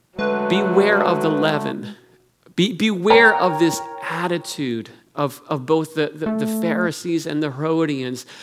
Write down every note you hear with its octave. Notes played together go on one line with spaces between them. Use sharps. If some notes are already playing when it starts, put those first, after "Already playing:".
D3 F#3 G#3 A3 B4
A#4 C#5 G5 A#5
A3